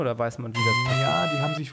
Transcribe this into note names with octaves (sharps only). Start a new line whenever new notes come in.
C6
E5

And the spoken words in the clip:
oder weiß man, wie das passiert? Ja, die haben sich